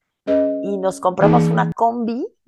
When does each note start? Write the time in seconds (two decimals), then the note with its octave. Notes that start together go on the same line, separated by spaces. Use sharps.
0.26 G3 C#4 G#4 B4 D#5
1.20 E3 A#3 D#4 G#4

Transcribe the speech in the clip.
Y nos compramos una combi